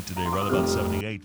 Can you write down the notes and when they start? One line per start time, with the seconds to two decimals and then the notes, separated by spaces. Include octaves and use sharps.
0.17 A#5
0.25 C6
0.33 D6
0.41 D#6
0.49 F1 F2 C3 G3 F6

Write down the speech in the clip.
today right about 78.